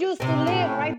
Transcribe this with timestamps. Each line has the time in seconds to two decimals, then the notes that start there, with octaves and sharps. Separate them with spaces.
0.20 C3 C4
0.47 A2